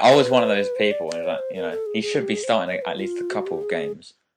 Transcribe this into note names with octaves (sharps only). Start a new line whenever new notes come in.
B4
C5
D5
D5
C#5
C5
A#4
A4
G#4
G#4
G4
G#4
C5
C#5
C#5
B4
F4
F#4
G4
G#4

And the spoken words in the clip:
I was one of those people. who was like, you know, he should be starting at least a couple of games.